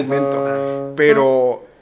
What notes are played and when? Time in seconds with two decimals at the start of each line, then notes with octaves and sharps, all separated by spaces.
0.10 C#3
1.08 A3